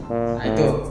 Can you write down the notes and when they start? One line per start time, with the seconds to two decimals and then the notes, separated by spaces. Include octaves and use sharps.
0.10 A#2
0.44 A2